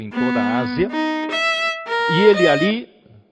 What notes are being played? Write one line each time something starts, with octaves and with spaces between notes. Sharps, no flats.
B3
D#4
E5
A#4
D#5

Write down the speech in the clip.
em toda a Ásia. E ele ali